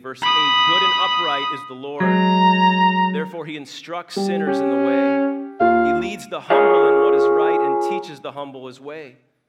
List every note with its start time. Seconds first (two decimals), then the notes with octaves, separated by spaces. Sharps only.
0.22 B5 D#6
2.00 F#3 G#3 A#5
4.16 G3
4.47 C#4 G4
5.60 D#2 F4 F5
6.50 F4 G#4 A#4 C#5 F5